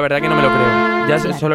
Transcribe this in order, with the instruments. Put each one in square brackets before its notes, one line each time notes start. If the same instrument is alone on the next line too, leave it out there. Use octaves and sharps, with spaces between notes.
[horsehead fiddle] A3 F4